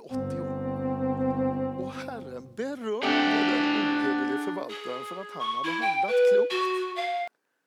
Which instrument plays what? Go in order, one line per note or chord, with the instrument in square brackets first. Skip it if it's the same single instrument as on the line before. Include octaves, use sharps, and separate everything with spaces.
[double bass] G1 C4
[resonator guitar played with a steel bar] A3 C4 G4 [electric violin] D4 [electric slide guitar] G#4 F#5 G5
[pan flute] G#4
C#6
E4
G5
B4
F#4
F5